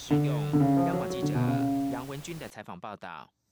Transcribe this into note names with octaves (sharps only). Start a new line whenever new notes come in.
D3
D3
C#3
F3
F#3
F#3
D3
B2
C#3
C#3